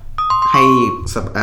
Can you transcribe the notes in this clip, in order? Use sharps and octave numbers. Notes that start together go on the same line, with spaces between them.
D#6
C6
C6
C#6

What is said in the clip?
ให้สอ